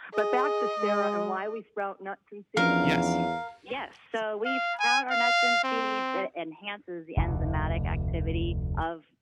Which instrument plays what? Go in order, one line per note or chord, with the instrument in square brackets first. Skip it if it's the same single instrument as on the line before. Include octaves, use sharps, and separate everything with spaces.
[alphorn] G#4 [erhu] D#5
[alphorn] G#3
[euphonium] E2 [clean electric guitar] F3 C#4 D4 [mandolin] A#4 [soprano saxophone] F5
[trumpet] F5
G#5
F5
C4
[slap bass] F1 D2 B2